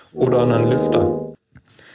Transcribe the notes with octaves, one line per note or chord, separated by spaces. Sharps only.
D#2 D#3 G#3 B3 F#4
F4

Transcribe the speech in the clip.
oder an einen Lifter.